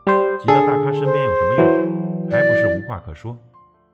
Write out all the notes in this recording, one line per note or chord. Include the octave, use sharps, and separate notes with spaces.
G3 C5
D3 G#4 A4
C5
E3 F#3
D5